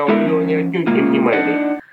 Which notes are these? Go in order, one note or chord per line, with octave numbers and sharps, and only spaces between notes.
G#3 B3 E4 G4 A#4 E5
F3 C#4
A2 C3 G#3 A#3 F4
D4 D#4 D5 D#5 F#5